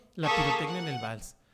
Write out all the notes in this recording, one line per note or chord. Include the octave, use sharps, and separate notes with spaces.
A#3 G#4 A4 C#6 D#6 B6
F#5